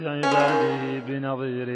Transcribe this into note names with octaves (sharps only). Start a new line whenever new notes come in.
C#4
G#3
C#3
D#3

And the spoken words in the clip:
عباده بنظير